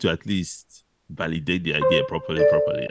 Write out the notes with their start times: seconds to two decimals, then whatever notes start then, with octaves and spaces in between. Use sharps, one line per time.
1.81 C5
2.37 A4 D5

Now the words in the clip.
to at least validate the idea properly, properly,